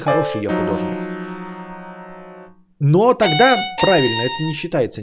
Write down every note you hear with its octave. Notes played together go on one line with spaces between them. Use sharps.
A4 C5 D5 G#5
F3 F#3 D#4
F#5
A#5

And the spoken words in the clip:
хороший я художник. Но тогда правильно, это не считается